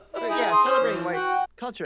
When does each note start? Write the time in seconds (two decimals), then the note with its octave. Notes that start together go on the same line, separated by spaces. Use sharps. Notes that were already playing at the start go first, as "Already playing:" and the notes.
0.14 E4
0.28 D#4 E4 G#4
0.51 C6 D#6
0.64 C#4 C5
0.81 E3
1.11 F#4 G5